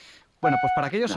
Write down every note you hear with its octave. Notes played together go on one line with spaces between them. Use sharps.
F#5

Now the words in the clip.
Bueno, pues para aquellos